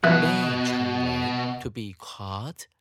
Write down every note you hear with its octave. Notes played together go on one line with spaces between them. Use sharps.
B2 E3 F#5